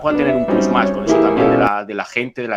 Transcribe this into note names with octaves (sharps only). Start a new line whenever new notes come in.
B3 D4
E5
F#3 G3 C4 C#4 D#4
C#5
E3 A#3 E4 G4 G#4
B2 C#4 E4 F4 G4 A4